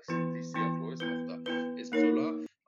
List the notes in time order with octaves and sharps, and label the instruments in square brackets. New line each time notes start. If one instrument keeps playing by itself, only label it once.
[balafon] E3 B3 E4
E3 B3 E4
B3 E4 B4
B3 E4 B4
A#3 D#4 A#4 C#5